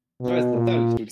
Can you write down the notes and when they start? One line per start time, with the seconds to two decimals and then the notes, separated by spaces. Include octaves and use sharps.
0.21 B2
0.54 A#2